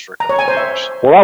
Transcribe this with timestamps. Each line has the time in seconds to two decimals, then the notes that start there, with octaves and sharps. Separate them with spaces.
0.20 A#5
0.29 C#5
0.39 G#5
0.48 C5
0.57 E5